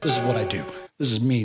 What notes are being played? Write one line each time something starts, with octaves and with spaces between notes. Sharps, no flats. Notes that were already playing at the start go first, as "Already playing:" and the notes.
G#3
G4
F#3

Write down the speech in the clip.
This is what I do. This is me.